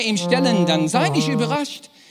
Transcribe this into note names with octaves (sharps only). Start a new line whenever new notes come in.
F3
F3
D#3
C#3
D#3